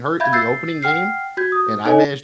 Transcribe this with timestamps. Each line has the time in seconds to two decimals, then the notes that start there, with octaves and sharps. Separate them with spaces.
0.20 E5 F5 B5 G6 G#6
0.33 E6 G6 A6 C7
0.82 F#5 G5 F6 C7
1.37 F#4 G6 G#6
1.52 D#6
1.85 D#4 A4 C#5 D#5 G#5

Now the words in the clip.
hurt in the opening game. And I managed